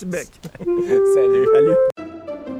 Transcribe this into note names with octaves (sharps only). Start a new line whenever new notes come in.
F4
G4
A4
C5